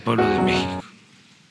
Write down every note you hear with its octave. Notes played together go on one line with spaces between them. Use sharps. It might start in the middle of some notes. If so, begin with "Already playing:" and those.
E2 F#4
B2 F#3
F#2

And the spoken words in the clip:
pueblo de México,